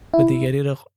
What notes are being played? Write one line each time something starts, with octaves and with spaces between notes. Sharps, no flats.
E4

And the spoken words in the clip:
و دیگری رو